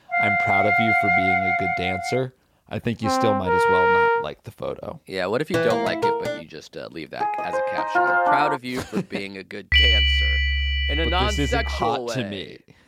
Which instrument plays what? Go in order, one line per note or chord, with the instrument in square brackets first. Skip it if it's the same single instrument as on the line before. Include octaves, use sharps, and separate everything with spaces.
[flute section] F5 F#5
[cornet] C4
A#4
[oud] E3
A#3
E4
A#4
D4
[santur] G#4
D#5
C5
D#4
F4
C5
D4
A#5
[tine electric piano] C#2 [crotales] B6 D7 F#7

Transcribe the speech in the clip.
I'm proud of you for being a good dancer. I think you still might as well not like the photo. Yeah, what if you don't like it, but you just uh, leave that as a caption? I'm proud of you for being a good dancer. In a isn't non-sexual hot to me.